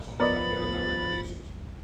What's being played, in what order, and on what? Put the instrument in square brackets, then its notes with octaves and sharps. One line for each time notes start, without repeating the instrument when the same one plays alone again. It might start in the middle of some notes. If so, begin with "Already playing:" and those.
[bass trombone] F3 [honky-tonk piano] B3 [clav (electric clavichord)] A#4 D5 D#5 [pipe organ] B5 A6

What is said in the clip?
son extranjeros ni advenedizos,